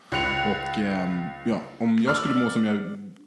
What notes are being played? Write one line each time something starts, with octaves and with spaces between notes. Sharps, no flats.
C#2 F#6 C#7 F7
D5 E6 F6